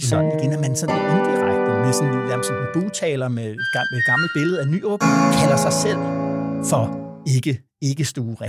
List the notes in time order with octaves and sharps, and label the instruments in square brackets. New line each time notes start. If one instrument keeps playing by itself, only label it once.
[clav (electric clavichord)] D#3
[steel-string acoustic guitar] G3 D4 [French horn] B3 [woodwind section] B4 D5
[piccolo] G6
A#6
F6
[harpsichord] E2 A2 C#3